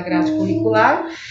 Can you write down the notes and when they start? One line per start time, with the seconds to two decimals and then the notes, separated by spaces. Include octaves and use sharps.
0.10 D#4
0.47 E4